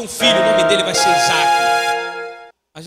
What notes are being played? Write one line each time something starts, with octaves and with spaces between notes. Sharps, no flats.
E3 F3 A#3 C4 D#4 A#4
F3 A#4 F5 G#5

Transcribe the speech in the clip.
um filho, o nome dele vai ser Isaac. Mas